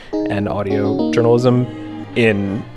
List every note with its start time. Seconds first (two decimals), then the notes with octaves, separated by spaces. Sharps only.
0.13 D#4 G#4
0.70 C#4 F#4
0.84 C#4 F#4
0.99 A#3 D#4